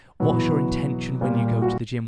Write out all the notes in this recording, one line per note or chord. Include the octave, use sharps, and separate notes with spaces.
B2 E3 F#3 E4
A#2 G3
F#4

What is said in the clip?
What's your intention when you go to the gym?